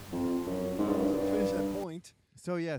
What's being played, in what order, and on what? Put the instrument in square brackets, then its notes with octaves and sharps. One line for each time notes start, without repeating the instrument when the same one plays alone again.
[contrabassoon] F2
F#2
G#2
G2
F#2
G2